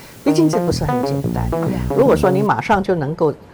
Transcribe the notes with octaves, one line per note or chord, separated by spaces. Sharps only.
D#3
F3
E1
B3
C#3
A#1
E3
B1
C#3
D2
C#3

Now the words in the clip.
毕竟这不是很简单。如果说你马上就能够